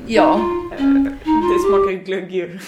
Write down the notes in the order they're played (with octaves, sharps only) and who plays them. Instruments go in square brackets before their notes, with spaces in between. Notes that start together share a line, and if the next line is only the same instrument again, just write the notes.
[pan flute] D#4
F4
C#4
D#4
F4
G4